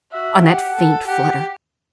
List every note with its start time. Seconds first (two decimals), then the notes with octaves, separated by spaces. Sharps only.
0.12 F#4 E5
0.43 G4 F#5
0.75 A4
1.07 G4 F#5